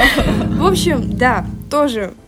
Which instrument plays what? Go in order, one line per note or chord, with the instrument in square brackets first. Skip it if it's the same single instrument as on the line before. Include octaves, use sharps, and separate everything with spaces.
[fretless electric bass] A#1 D#2 G#2 F3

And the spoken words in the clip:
В общем, да, тоже